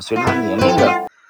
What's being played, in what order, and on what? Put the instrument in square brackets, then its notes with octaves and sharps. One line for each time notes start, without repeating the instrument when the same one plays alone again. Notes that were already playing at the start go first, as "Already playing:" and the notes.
[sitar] F4
[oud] B3 [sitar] E4
[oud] C4 [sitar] B4
[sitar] A4
[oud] B3 [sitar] G4
[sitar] F4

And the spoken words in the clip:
随着他年龄的